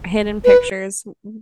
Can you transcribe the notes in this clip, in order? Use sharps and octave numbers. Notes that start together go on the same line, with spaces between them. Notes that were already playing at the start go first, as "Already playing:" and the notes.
B4